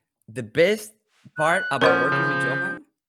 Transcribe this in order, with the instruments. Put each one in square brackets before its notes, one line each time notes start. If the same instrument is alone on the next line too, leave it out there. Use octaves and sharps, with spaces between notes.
[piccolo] F#6
[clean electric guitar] F3 [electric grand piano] C#4 [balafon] A#4 C5 F#5 [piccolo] G6
[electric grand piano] C#3